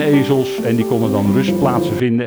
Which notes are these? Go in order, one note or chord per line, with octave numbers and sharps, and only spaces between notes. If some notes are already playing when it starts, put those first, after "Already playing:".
Already playing: G3
D4 G4
G4
A3
G4
G1 C4
G2 G3
G1 F3
D3
G1
F3